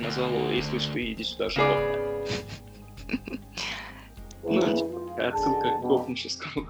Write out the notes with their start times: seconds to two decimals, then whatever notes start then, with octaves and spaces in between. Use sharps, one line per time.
0.03 D2
1.56 C#3 B3 G#4 D5
4.44 D2 C#3 E4 G#4 B4
4.91 F4
5.33 B2 D3 G#4 A5
5.81 G2 B2